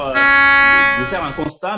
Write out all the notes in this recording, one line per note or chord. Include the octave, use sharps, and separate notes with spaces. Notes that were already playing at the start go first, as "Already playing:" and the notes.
C#4